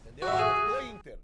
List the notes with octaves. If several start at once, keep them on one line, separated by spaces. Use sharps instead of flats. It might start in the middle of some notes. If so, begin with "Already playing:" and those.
F#4
E5
F#4
G#4